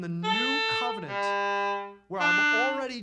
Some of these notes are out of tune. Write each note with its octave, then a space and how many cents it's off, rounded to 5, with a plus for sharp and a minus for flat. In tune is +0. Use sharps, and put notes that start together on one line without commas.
A4 +20
G3 +40
D4 +20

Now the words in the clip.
the new covenant, where I'm already